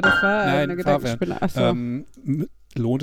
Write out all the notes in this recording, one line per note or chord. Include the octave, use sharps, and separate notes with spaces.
F6 G6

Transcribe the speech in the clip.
das war nein, eine Gedankenspinne. Achso. Ähm, lohnt